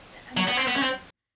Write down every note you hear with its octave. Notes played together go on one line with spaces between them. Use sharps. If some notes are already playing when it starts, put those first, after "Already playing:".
F#3
B3
C4
B3
C#4
C4